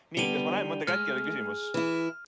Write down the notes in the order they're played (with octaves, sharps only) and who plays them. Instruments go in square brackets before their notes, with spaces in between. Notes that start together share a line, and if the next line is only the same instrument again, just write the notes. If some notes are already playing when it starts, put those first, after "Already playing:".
[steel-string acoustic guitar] D3 G3 [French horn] B3 [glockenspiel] D#7 F7 G7
[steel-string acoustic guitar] G#3 A3 [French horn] G#4 [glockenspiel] F6
[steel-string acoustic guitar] E3 E4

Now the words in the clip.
nii, kas ma näen mõnda kätt, kellel on küsimus?